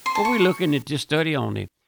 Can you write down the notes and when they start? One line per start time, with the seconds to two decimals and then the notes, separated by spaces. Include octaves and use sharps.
0.06 C6
0.15 A5
0.25 C#6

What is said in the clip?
But we're looking at this study on the